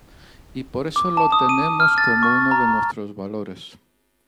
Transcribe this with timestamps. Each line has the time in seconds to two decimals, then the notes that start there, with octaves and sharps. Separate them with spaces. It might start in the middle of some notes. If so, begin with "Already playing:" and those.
0.96 D6
1.17 A5
1.32 D#6
1.49 D#7
1.80 F6
1.98 A6
2.23 C#6
2.51 A#5